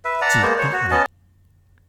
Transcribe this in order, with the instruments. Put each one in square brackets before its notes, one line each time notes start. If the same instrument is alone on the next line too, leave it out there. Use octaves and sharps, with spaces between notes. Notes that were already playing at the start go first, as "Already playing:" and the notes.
[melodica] B4 E5
D5 F#5 A5 A#5
G#3 A#3 B3 C5
C5 C#5
F#4
B3 C#4 D#5 A5